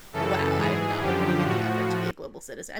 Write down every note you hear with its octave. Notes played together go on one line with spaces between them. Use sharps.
F#2 C#3 E3 A4
G#2 E3 G#4
F#2 D3 F3 G4
A2 F3 F#4